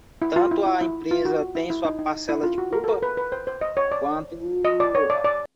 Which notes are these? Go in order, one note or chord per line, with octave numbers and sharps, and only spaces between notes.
E4
F4
E4
E4
E4
F4
F#4
E4
E4
D#4
D#4
E4
F4
F#4
A#4
A4
A#4
B4
B4
C5
C5
D#5
C#5
D5
D#5
D5
C#5
D5
D5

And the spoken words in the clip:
tanto a empresa tem sua parcela de culpa, quanto